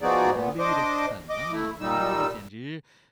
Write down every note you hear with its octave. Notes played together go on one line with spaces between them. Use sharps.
F3 B3 D#4 F#4 G#4 D5
A#2 B3
D4 C5 D#5 D6
D#5 D6
A3 E4
A#2 G3 D#4 E6